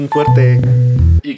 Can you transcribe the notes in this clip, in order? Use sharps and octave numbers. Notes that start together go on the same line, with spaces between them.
A5
B2
B2
E2